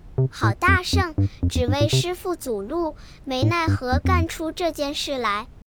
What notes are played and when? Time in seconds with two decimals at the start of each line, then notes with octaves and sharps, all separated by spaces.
0.18 C3
0.43 A2
0.68 F2
0.93 F2
1.18 G2
1.43 F2
1.56 E2
1.68 G2
1.81 A2
1.93 C3
3.42 A2
3.68 G2
3.93 E2
4.05 F2
4.13 E2
4.18 F2